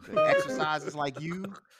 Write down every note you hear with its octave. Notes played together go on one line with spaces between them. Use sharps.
D#3 D#5
C#5
G#3 C4 C5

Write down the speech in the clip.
The exercises like you.